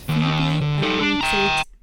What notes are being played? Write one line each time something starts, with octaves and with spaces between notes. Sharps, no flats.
D#2
D3
D#4 A4
D4
G5 A#5